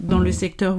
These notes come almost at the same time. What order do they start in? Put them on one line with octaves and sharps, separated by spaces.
F#3 A3 E2 G#2